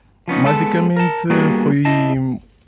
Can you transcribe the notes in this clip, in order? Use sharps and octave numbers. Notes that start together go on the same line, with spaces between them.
F3 B3 C#4 D#4
G#3 B3 A4 F5 A5
A#4 A5
G3 A#3 B3 D4 F#4 G#4
E4 D#5 A5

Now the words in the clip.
basicamente, foi